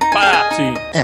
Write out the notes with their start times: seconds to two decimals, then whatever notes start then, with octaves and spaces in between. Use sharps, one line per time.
0.01 D#4 A#5
0.12 G#5
0.23 G#4 D#5 F5
0.33 D#5 G#5
0.51 D#4
0.75 D#5